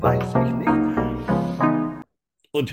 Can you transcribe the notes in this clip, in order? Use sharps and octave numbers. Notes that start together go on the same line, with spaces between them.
E2 B2 F#3
C#2 C3 F3 A#3
C#2 C#3 F#3 A#3 D#4
B1 B2 G3 A#3
C#2 C#3 F3 G#3 B3
C#3 E3 G#3 B3 D#4